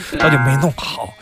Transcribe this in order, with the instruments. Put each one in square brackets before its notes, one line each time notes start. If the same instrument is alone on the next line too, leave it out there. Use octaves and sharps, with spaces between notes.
[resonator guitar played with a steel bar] A#2